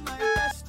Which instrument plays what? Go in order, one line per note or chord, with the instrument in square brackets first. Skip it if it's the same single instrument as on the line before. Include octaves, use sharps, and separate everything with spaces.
[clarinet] A4 [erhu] G#5